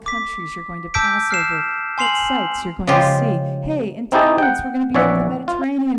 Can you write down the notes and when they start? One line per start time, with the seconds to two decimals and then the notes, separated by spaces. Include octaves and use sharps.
0.06 D6 B6
0.94 A5 D6 E6 G6 B6 D7
1.31 F6 C7 E7
1.98 G#5 C6 C7 F7 F#7
2.87 C#3 F3 G#3 F4 G4
4.12 C4 D#4 E4 G4 G#4 A5
4.38 F#5 G5
4.94 A#1 E3 C#5 D5 E5 F#5
5.48 F4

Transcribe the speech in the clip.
countries you're going to pass over, what sights you're going to see. Hey, in 10 minutes we're going to be over the Mediterranean